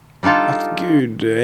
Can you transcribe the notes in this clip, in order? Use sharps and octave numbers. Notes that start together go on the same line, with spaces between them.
G3 D4 D#4 F4 A4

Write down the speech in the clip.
at Gud